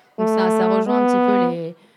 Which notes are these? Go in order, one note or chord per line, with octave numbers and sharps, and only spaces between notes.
A3
B3